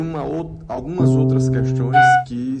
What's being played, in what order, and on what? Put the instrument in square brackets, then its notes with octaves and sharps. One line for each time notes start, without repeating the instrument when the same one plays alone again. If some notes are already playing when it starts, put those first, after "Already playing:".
[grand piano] C3
[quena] F#5